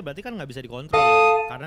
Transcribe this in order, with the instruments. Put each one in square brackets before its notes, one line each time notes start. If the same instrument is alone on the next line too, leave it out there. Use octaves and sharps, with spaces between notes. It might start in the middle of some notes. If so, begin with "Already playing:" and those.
[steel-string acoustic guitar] A4 F5 A5 [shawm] D#6